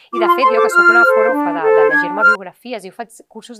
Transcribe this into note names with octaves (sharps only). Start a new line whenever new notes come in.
F4 D6
C6
A4 C5 C6
D6
F4 F6
A4 C5
D4
A4 C5
D4 G#6
C5 F6